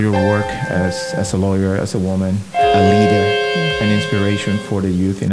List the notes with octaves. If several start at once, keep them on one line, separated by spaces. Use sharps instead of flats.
C5 G5 A5
G#4 C5 C#5 F5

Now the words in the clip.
your work as, as a lawyer, as a woman, a leader, an inspiration for the youth in